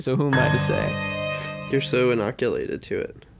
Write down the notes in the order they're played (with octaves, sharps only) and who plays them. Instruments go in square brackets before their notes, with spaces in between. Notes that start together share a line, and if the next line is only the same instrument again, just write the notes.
[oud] G2 [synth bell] D3 [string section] C5 D#5 [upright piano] G#6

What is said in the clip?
So who am I to say? You're so inoculated to it.